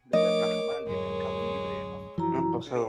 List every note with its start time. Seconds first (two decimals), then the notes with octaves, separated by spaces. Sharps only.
0.13 F3 A3 D4 A#4 C#5 D#5 D6
0.87 D1 F#2 G#3 C#5
2.18 F#2 E3 F3 E4 F#4 A#5